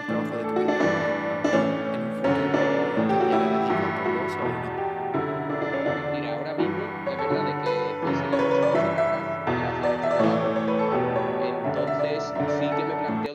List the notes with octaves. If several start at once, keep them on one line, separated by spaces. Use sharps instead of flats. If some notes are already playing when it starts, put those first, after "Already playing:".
Already playing: D4
A2 E3
A4
F#4
D4
G2 E3 D4
D4
A2 E3 C#4
F#2 D3 C#4
D4
C#4
A2 E3
G4
F#4
E4
G2 E3
F#4
E2 B2
G4
F#2 D3 E4
D4
D4
C#4
E2 D3 D4
G2 E3 F#4
C#5
A4
G2 D3
B4
F#2 C#3 E3
C#5
B4
B4
D5
G2 E3 E5
E5
E2 B2
D5
E5
D5
A2 E3 C#5
C#5
B4
A4
E2 B2 G4
B4
C#5
F#2 D3 E5
D5
E5
D5
F#2 D3 E5
D5
D5
A4
A2 E3